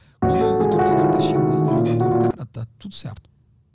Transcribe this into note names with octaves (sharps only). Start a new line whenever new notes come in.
A1 F#4
A4
G#3 G#4
F4
F#4
E4
D#3 F4
D#3 F#4
E4
A#2 F4
F#4
A#2 F4